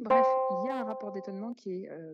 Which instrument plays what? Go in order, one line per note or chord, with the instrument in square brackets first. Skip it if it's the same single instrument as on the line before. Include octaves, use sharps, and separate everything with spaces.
[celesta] C5 G5 C6